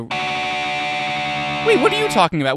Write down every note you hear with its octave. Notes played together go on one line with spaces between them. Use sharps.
D4 F#4